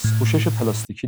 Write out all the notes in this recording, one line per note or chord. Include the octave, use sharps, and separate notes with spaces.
A2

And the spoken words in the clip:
پوشش پلاستیکی